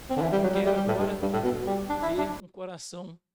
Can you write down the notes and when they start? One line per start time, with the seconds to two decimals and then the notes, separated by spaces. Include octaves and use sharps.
0.10 C4
0.17 D3
0.22 E3
0.32 G3
0.44 F#3
0.55 G3
0.66 G3
0.77 G3
0.88 A2
0.99 G2
1.22 G2
1.33 A2
1.44 B2
1.67 G3
1.89 D4
2.03 E4
2.18 D4